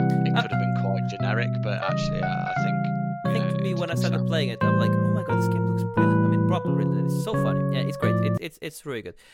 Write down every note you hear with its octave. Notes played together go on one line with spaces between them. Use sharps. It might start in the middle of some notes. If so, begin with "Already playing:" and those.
Already playing: C3 E3 G3 F#5
B2 F#3 F5
B2 G3 E5
D5
C#3 E3 G3 D#5
F#5
F#5
C#3 E3 G3 F5
C3 E3 G3 C#5
B2 F#3
A2 E3 G3 C5
A2 F3 A#4
A2 E3 G3 B4
C#3 F3
C#3 F#3 C#5
A2 F3 D5